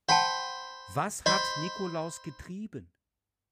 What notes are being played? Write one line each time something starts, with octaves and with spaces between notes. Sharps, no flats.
C5 F#5 G5 A5 B5
C5 D#5 B5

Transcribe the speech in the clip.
Was hat Nikolaus getrieben?